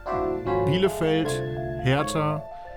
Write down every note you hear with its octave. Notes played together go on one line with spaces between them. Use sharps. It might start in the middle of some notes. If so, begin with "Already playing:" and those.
D4 E4 F#4 C5 D5 E5
G#1 F3 F#3 C#4 C5 B5
G#3
C2 D3 A3 F4 G#6
G#2 C#5